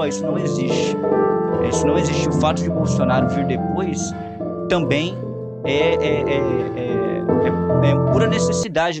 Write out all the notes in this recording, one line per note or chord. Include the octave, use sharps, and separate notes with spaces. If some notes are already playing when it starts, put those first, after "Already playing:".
Already playing: G2 B4
D5
D3 F3 A3 C5
G2 A4
A4
F3 A3 G4
B4
E2 C5
B4
A4
D3 F3 A3
C5
F2
D5
C3 G3 C5
C5
D5
E5
F2 F5
E3 G3 G5
A2 F5
F3 A3 D5
B4
B2 C5
A3
E2 A4
B4
A4
B2 A3 A4
G4
F4
G4
A2 G4
F3 A3 G4
F2 A4
C3 E3 D5
E5
F2 D5
B4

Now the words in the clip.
ó, isso não existe. É, isso não existe. O fato de Bolsonaro vir depois também é, é, é, é, pura necessidade